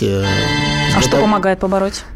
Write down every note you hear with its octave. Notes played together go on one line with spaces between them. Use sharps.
D2 D3 A5 B5 G6 C7